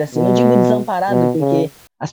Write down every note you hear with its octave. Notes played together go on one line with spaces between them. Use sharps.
B2
B2
C#3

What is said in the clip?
assim, não digo desamparado, porque as